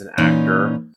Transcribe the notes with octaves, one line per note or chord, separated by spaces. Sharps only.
A#2 E3 C#4 D#4